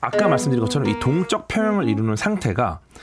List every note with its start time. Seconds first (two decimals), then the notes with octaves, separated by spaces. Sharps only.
0.13 G#3 B3
0.85 A#3
1.56 B3
1.79 C#4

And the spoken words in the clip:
아까 말씀드린 것처럼 이 동적 평형을 이루는 상태가